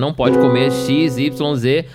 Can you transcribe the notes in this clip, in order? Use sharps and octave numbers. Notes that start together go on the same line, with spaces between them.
C4 F#4 G#4 B4